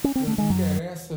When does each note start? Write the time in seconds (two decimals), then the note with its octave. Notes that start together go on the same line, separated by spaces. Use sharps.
0.04 C#4
0.15 C4
0.27 A3
0.38 G#3
0.50 F#2 F#3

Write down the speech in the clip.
dizendo assim, interessa